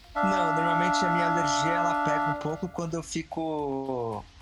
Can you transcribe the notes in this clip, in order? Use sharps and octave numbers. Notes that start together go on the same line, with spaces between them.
D4 E5 F5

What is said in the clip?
Não, normalmente a minha alergia ela pega um pouco quando eu fico